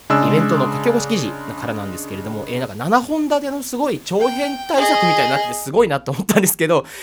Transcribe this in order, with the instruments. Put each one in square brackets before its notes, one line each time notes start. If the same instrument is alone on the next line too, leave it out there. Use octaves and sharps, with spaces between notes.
[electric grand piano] C#3 D4 E6 [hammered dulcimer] G#3
[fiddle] G5
G#4 D#5